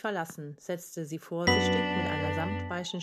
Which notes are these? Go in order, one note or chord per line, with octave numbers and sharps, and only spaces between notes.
F#2 B3 D4 B6 F#7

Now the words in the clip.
verlassen, setzte sie vorsichtig mit einer samtweichen